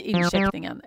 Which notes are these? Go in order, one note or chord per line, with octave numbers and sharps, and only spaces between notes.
F3
G3